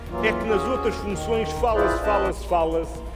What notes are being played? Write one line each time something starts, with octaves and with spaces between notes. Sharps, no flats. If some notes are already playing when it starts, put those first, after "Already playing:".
E3 F#3 A#3 F4
C#4 F#4 G#4
D#3
E4 F4 G#4 B4 C5 D5
C#4 B4 D#5 A5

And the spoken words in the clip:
é que nas outras funções fala-se, fala-se, fala-se,